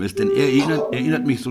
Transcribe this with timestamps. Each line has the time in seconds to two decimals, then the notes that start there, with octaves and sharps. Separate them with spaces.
0.15 G4
0.68 A4
0.89 B3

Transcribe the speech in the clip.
ist, denn er erinnert, erinnert mich so